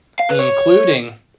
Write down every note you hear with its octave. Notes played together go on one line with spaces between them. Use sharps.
F5
B4
C#5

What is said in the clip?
including